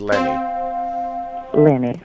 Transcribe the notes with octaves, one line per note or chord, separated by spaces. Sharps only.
C4 F5
E5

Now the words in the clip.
Lenny. Lenny.